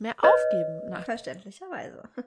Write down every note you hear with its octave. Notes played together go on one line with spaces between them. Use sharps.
B4 C#5 D#5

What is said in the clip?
mehr aufgeben. Nach verständlicherweise.